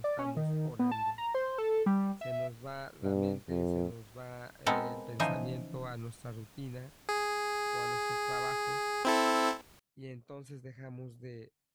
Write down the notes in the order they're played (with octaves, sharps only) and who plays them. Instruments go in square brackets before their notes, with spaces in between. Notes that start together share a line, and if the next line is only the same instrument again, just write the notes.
[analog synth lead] D5
C#4
D#3
B3
A5
A#5
C5
A4
G3
E5
[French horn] G2
F2
[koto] G#3 B3 C4 A4 A#4
C#3 E3 F3 D#4 C5 G#5
[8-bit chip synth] G#4
C4 E4 A4